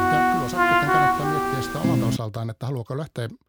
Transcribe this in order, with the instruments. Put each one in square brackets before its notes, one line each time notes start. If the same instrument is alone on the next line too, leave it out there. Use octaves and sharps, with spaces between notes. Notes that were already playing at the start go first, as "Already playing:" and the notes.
Already playing: [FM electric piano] F#2 B3 E4 [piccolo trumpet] F#4
[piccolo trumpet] F4
F#4
G4
[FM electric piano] B2 G#3 C4 E4